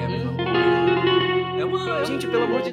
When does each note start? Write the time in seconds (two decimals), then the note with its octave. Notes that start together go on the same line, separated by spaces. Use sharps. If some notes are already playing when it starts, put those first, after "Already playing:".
Already playing: F2 C3 A#4
0.39 F4
0.46 F#4
0.54 F4 G#4
0.87 F#4
0.97 F4
1.07 F#4
1.21 F#4
1.87 F#4 A#4
2.03 F#4
2.19 F#4
2.37 F4 G#4
2.53 C5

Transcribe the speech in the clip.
é a mesma Uhum. coisa. É uma. é Gente, um- pelo amor de